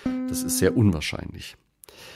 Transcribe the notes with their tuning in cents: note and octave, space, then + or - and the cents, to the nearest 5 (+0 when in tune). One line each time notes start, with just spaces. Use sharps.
C4 -40